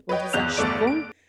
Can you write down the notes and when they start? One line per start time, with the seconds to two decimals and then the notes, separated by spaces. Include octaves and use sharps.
0.09 B4 C#5 D#5 G5
0.33 G#1 E2 F#6 G6 F7
0.57 G1 E2 A3 A4 D5 D7
0.87 D7